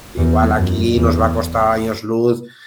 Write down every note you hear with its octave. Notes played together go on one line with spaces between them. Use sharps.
E2
F#2
E2